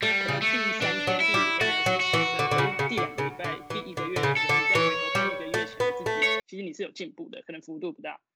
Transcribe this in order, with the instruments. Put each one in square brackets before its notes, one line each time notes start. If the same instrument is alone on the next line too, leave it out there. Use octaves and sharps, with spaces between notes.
[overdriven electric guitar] G3 [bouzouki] A3
[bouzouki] C#3
[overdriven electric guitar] A3
[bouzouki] E3 [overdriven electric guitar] D4
[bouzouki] F#3
[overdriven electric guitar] E4
[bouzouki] G3
[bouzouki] A3 [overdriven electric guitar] F#4
[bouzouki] F#3
[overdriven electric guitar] F#4
[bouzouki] E3
D3
D3
C#3
C#3
D3
C#3
D3
E3
D3
D3
C#3
[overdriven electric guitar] A4
[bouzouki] D3
[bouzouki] E3 [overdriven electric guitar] C#5
[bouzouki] G3
A3
B3
A3
[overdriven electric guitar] C#5